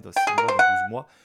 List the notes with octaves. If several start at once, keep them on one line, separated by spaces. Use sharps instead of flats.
G5
G#4
A#4
C5
F#5